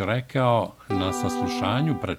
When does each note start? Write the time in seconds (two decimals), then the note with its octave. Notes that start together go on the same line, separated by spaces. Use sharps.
0.90 B3 G4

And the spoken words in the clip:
rekao na saslušanju pred